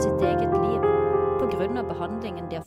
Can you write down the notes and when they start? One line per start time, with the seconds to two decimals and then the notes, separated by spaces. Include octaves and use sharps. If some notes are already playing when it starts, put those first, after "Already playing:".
Already playing: F1 D#2 D#3 G3 C5
0.22 F4
0.52 G4
0.83 G#4
1.13 G4